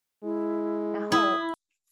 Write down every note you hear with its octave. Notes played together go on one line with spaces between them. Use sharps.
G#3 E4
E4 D#6